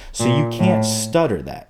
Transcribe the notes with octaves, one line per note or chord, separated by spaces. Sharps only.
A#2
A2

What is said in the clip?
So you can't stutter that.